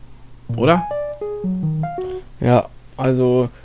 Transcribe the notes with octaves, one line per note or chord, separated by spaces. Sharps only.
A#2
G#5
D5
G#4
F#3
D#3
F5
F#4